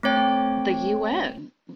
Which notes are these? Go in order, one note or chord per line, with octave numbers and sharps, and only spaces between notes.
A3 C4 C#5 G5